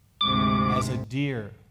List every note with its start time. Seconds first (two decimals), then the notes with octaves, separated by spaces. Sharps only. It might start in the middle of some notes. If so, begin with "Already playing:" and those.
0.21 D2 G#2 C3 D6